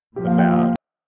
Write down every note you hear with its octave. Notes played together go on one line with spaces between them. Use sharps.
A#2 F3 A#3 G4
F5
G5
F5